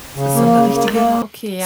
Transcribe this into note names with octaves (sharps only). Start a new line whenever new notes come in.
C#3
A#3
C#3
A#3
A#3